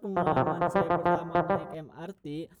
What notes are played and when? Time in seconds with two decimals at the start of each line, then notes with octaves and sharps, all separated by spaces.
0.17 F3
0.27 D#3
0.36 C3
0.46 D#3
0.61 F3
0.75 G3
0.90 F3
1.06 F3
1.35 F3
1.50 G3